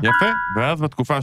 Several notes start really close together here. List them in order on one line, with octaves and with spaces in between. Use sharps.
G#6 B5 F#6 F6